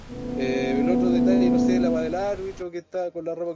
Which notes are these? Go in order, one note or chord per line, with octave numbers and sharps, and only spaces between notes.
A2 C#3 F3 A3 B3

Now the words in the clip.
Eh, el otro detalle, no sé, la va del árbitro que está con la ropa